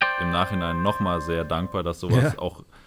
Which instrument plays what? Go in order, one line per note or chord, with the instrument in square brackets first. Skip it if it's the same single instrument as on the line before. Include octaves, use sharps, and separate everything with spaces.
[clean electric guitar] C5 D5 G5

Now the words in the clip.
im Nachhinein nochmal sehr dankbar, dass sowas ja. auch